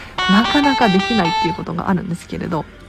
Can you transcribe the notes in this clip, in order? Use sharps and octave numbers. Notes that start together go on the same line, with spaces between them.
F#4
G4
A4
G4
G4
A4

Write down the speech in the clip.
なかなかできないっていうことがあるんですけれど